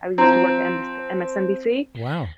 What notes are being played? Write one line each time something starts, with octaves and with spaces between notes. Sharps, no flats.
F3 C4 A#5